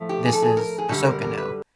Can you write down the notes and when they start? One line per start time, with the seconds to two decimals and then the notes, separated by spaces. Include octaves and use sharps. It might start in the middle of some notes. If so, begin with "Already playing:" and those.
Already playing: A2 F3 A3
0.09 G4
0.25 G#4
0.33 A4
0.42 G#4
0.57 A#4
0.78 G#4
0.89 F#2 D3 G3 A4
1.05 A#4
1.22 A#4
1.38 B4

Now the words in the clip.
this is Ahsoka now,